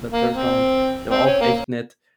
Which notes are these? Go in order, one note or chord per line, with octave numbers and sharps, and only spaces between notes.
A#3
C4
C4
C#4
A#3